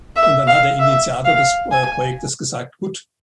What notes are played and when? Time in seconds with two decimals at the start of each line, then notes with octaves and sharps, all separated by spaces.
0.16 E5
0.47 F5
0.79 E5
1.25 F5
1.71 G#5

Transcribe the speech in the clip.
Und dann hat der Initiator des äh, Projektes gesagt, gut,